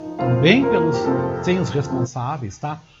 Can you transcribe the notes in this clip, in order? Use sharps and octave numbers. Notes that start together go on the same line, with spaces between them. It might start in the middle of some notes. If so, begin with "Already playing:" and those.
Already playing: F3 D#4
F2 C3 F3 C4 F4 F5
A#3 A#4
G4
F2 C3 F3 C4 A4
C3 F3 C4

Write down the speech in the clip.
também pelos sem os responsáveis, tá?